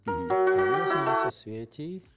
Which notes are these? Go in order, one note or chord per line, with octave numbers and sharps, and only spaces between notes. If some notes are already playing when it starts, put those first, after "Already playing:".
A#4
F#3
F#4
F#4
F#4
E4
A3